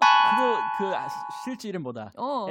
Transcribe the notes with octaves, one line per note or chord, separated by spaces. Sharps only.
G#5 A5 B5 C#6 F#6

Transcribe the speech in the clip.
그거 그 아, 실제 이름보다 어.